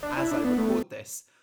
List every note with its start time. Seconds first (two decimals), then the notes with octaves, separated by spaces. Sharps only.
0.03 D4
0.17 E4
0.31 D4
0.44 B3
0.58 A3